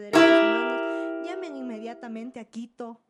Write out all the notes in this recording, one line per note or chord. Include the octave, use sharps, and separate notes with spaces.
E4 G4 A#4